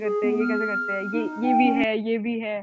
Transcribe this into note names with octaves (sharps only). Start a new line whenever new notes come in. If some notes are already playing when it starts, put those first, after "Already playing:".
G#4
B3
F6
D#4
D#4
G5
C#4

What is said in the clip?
करते हैं ये कैसे करते हैं ये ये भी है ये भी है।